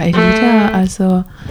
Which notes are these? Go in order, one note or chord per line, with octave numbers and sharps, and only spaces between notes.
A3